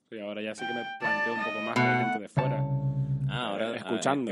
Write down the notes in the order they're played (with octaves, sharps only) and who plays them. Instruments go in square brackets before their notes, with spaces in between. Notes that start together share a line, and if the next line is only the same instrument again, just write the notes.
[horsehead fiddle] G5
D5 A5
D#5
[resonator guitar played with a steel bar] B2 [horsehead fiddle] A3 F#5
[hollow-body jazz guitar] C2 C#3 C#5 A5